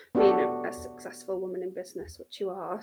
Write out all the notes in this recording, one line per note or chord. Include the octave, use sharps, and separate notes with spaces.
B3 D4 F#4 G4 A4